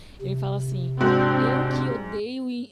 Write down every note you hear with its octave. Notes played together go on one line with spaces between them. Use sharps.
C3
G#2 C4 D4 F#4